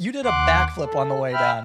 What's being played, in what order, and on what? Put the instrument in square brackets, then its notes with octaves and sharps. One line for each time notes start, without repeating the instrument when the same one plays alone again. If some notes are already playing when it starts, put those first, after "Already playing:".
[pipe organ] D#2 F#5 C6 D6 F#6
A4
E5 G5 B5 F6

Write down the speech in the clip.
You did a backflip on the way down.